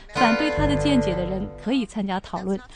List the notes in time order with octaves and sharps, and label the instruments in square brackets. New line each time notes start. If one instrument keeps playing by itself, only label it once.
[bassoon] D3 [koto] B3 F4
[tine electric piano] G1